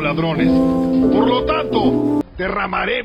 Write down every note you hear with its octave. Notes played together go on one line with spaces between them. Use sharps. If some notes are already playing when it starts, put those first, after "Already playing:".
Already playing: E3 G#3 D4
F3 A3 C4 E4 B4
B2 A3 D4 A4 C5
B2 A3 B3 E4 G#4
C4
D4
D4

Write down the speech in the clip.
ladrones. Por lo tanto, derramaré